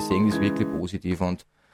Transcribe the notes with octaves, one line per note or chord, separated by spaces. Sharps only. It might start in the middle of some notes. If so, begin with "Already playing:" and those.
Already playing: D#3 G#3 A5
C6
C#3 E3 G#3 G#6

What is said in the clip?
sehen das wirklich positiv und